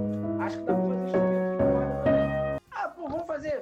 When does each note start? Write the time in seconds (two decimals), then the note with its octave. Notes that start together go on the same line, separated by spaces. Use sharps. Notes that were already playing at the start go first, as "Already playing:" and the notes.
Already playing: G#2 B4
0.23 E4
0.69 F#3
1.14 F#3 C#5
1.59 C#2 C#5
2.05 C#2 D#5